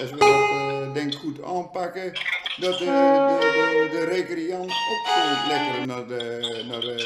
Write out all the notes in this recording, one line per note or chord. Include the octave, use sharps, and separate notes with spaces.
G#4 G#5
C#4
A#4
A#5
G#4 F#5
D4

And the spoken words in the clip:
Als we dat eh, denk goed aanpakken, dat de, de, de, de recreant ook gewoon lekker naar de, naar